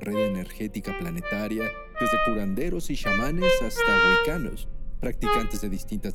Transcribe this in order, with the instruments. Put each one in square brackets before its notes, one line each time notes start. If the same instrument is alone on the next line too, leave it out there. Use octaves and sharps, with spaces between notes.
[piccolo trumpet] C5
G4
D5
D5
D#5
D5
C5
A#4
G#4